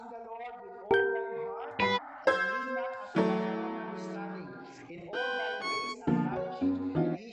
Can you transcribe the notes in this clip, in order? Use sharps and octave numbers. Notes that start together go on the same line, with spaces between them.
G4 A#4 G6
G3 B4 B5 C7
C5 E6 G6 G#6
E3 F#3 A3
B4 G5
C#6 C#7
B2 D3 F3 A#3
F#4 C#5
F#2
E3 B3 D4 D#4 F4 F#4